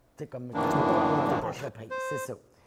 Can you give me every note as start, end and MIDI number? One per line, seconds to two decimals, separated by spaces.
0.54 1.39 42
0.54 1.39 45
0.54 1.39 51
0.54 1.39 52
0.54 1.39 58
0.54 1.39 62
1.91 2.24 72